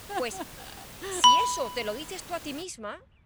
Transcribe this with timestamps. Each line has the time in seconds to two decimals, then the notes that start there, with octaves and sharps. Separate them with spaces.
1.24 B5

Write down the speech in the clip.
pues si eso te lo dices tú a ti misma,